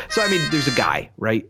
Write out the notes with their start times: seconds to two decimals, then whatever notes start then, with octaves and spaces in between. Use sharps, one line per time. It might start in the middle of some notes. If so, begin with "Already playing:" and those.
0.11 C5 D#5
0.50 C4 D#4 G4 D5 F5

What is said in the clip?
So I mean, there's a guy, right?